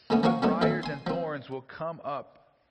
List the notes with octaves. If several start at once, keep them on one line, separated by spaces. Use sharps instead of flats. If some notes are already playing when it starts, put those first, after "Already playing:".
A#2 C#3 A3 B3 C#4
F3 A#3 C#4 F#4 F5 C#6
C3 F#3 A3 B3 C4 D4
A#1 D#3 E3 C4 A4 F5
G#5 C6
F3 C4